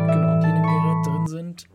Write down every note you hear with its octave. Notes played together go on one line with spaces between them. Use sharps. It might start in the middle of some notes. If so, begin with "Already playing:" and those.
Already playing: A2 E3 G3 D5
E5
A5
B5 C#6